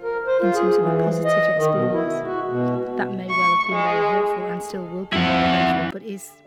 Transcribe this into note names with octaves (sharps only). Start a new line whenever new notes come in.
A#4
C5
F4
G#4
E3
D#5
D#3
B2
E4
F#4
B2
C#6
G#3
F2 E4 F#5